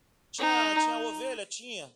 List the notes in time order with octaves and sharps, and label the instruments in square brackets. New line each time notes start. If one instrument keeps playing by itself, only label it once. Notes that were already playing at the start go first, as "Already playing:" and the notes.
[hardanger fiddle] D#4